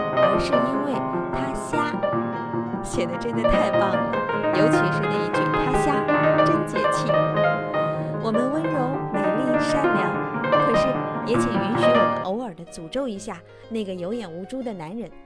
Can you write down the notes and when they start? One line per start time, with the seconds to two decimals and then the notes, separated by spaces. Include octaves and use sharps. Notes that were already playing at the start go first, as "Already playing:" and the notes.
Already playing: C3 G#3 D#5
0.13 C3 D#5
0.23 D5
0.33 F3
0.53 C3 D5
0.73 G#3
0.93 C3
1.13 F3
1.33 C3
1.53 G#3
1.73 A#2 A#4
1.93 G3
2.03 D5
2.13 A#2
2.33 A#3
2.53 A#2
2.73 G3
2.93 A#2
3.13 A#3
3.33 A#2
3.44 D5
3.53 G3 D#5
3.73 A#2 D#5
3.93 A#3 D5
4.13 G#3 C5
4.29 G#3 A#4
4.43 D#4
4.53 D#3
4.59 D#4
4.73 D#3 F4
4.93 G#3
5.03 G#4
5.14 G#3
5.33 D#3 C5
5.53 D#3 G#4
5.73 G#3 G4
5.94 G#3
6.08 D4
6.14 D#3
6.23 D#4
6.33 D#3 D5
6.54 G#3
6.74 G#3 C5
6.84 D5
6.94 D#3
7.09 D5
7.14 D#3 D#5
7.34 G#3 D#5
7.44 F5
7.54 G#3
7.74 D#3 D#5
7.94 D#3
8.14 G#3
8.34 G#3 D5
8.54 D#3
8.64 C5
8.74 D#3
8.94 D3 G4
9.14 G3 D4
9.24 D#4
9.34 D3
9.47 D#4
9.54 A#3 D4
9.69 D#4
9.74 D3
9.84 F4
9.94 G3 G#4
10.14 D3
10.34 A#3
10.44 C5
10.52 D3 D5
10.60 C5
10.74 G3 D#5
10.95 D3
11.15 A#3
11.34 A#2
11.54 G3
11.75 A#2
11.83 D#5
11.94 A#3 D5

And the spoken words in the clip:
而是因为他瞎。写的真的太棒了，尤其是那一句“他瞎”，真解气。我们温柔、美丽、善良，可是也请允许我们偶尔的诅咒一下那个有眼无珠的男人，